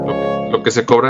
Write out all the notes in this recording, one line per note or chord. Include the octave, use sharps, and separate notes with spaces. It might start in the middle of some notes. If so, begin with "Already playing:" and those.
Already playing: C#2 C#3 F3 G#3
C#5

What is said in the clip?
lo que, se cobra